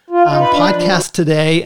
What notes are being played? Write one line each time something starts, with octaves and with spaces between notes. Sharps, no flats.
F4
D#4
B4
D4
F3
F#4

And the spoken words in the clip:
um, podcast today.